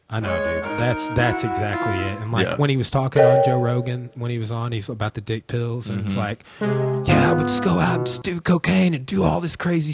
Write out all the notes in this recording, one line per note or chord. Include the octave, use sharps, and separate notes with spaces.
G#3 C#5
D#4 A#4
E4 F#4
E4 F4
A4 A#4 C#5 D#5 G5
C3 G#3
G#2 B3 F4
B2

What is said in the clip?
I know, dude. That's that's exactly it. And like Yeah. when he was talking on Joe Rogan, when he was on, he's about the dick pills, and Mm-hmm. it's like, yeah, I would just go out and just do cocaine and do all this crazy